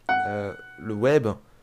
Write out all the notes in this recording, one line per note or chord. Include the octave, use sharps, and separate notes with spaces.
F#5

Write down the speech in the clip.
euh, le web.